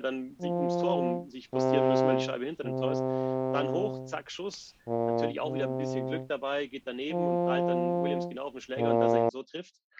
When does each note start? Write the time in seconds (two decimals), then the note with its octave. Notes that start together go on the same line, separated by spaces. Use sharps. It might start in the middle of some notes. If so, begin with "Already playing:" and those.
0.42 F3
1.54 C3
2.65 C3
4.88 A#2
5.43 C3
7.12 F3
8.79 A#2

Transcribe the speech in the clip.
dann sich ums Tor rum sich postieren müssen, weil die Scheibe hinter dem Tor ist. Dann hoch, zack, Schuss, Natürlich auch wieder ein bisschen Glück dabei, geht daneben und prallt dann Williams genau auf den Schläger und dass er ihn so trifft.